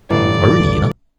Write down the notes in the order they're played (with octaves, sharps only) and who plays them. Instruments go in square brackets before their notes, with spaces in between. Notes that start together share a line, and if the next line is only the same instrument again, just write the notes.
[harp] G1 [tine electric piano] F#2 A2 [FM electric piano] E3 [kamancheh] D5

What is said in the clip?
而你呢？